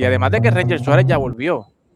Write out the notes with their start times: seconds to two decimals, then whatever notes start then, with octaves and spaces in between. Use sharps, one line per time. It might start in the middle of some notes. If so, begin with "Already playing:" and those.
0.02 G2
0.37 A#2
0.63 B2
0.87 C3
1.12 D#1